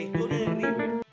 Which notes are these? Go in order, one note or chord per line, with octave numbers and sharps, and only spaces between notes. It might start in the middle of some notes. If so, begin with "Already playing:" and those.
Already playing: G3
E3 F4
D3
A3
E3
A#3 C#4
D4
A#3